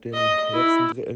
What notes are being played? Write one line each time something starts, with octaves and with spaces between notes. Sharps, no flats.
D#5
E4